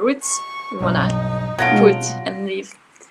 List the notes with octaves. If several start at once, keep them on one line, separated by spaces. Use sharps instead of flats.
C#6
B1 G2 D#4
B2 F#3 A3 F4 F#5 A#6 D7